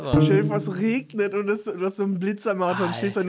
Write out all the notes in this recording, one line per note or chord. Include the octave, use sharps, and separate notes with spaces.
D3 D#3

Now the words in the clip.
so. Stell dir vor, es regnet und es, du hast so einen Blitzermarathon und stehst an